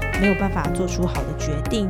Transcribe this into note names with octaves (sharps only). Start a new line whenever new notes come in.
A4
F#4
G4